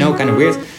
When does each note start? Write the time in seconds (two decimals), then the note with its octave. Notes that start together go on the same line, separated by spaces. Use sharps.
0.09 F#4
0.20 C#4 G#4
0.42 G#4